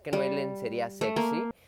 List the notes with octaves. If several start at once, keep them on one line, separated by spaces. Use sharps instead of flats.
G3
A3
A#3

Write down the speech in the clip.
que no hay lencería sexy.